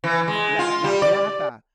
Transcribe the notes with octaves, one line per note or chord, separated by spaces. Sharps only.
E3
G#3
F4
G3
D5